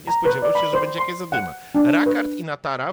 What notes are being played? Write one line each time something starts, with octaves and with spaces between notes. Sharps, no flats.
A#5
B4
D5
B5
C5
C6
F#5
D4
B4